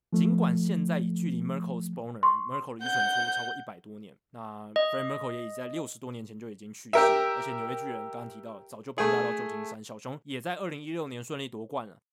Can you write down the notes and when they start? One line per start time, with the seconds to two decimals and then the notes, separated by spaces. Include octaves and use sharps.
0.13 F3 A3
2.23 C6 C#6
2.83 F#5 G6
4.76 D#5
6.93 G4 A#4 E5
8.98 A3 G#4